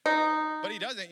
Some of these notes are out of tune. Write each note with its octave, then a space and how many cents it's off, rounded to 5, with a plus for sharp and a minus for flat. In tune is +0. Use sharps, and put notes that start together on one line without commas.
D#4 -10